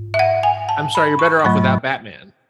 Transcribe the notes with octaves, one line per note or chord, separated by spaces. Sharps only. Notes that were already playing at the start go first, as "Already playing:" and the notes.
Already playing: G#2
E5
F#5
G#5
A5
B5
C#6
C#6
G#2 F#3 A3 B5